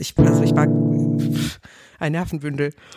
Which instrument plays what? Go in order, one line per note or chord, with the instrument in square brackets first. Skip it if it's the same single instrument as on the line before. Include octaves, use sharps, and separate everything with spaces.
[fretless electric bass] A#2 D3 E3